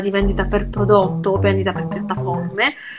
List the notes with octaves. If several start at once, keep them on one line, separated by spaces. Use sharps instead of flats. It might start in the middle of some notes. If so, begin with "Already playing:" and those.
F#1
B2
E3
G2
E3
G#3
C3
F3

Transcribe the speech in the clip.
di vendita per prodotto o vendita per piattaforme